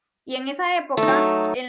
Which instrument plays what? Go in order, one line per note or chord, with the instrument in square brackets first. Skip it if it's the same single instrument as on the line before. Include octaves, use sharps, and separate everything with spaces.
[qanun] A3
D#4
F#3